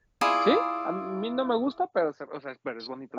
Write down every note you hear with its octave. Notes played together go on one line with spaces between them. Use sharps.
E4 F4 G#4 D5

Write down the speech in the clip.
Sí, a mí no me gusta, pero, o sea, pero es bonito.